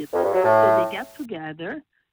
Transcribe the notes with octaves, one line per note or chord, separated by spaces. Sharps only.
F2
G2
F#3
A2